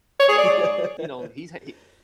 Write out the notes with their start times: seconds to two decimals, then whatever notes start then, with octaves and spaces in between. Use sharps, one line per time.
0.20 C#5
0.29 G#4
0.38 D5